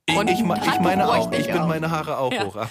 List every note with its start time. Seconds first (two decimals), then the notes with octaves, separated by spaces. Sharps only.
0.09 E2 G#5
0.27 G#3 F#5
0.44 G#1
0.50 F#5
0.61 G#3 G#5
0.73 F#5
0.80 F#2
0.85 F#5
0.96 A#1 F#5
1.14 A#1 E5
1.31 A#2 C#5
1.49 A#1
1.67 E2
1.84 E2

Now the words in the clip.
und ich, ich, ich meine auch. Ich, ich bin meine Haare auch ja, hoch.